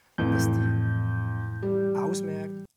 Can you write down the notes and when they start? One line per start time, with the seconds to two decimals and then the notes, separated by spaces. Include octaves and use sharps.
0.18 F2 A2 E3 G6
1.63 G3